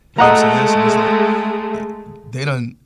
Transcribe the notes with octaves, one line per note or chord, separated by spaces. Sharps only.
G#3 A3 D#5 F#5 A#5